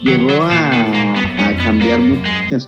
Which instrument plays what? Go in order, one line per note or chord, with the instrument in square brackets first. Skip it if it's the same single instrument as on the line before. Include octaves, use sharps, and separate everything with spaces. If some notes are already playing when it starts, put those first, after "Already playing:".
[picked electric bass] D#3 [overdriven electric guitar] F#3
[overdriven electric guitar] F#3
[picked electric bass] A#2 [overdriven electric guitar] F3
[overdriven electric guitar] D#3
A#3
B3
[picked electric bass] F#2
[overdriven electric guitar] C#4
[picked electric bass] F2
[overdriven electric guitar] B3
[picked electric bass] F#2 [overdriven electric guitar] A#3
[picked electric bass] F#2
[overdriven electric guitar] G#3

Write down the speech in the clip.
llegó a, cambiar muchas